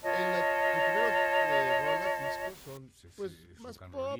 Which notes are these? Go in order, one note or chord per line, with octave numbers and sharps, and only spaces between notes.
F4 C#5 D#5 A5